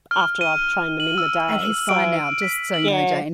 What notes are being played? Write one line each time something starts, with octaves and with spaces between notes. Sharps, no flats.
F6
D#7
F#7
E6
D7
B6
F#7